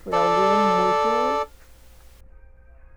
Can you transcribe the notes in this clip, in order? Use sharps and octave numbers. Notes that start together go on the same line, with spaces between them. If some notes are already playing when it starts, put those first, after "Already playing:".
A4 D5